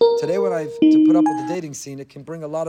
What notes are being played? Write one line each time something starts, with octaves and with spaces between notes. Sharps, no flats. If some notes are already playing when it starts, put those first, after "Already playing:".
A#4
D#4
G#5